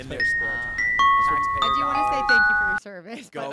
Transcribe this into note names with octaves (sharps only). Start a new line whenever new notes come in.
A#6
B6
C#6
D#6
G#5
F#6